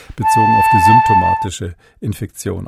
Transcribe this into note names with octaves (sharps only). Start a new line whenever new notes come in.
A5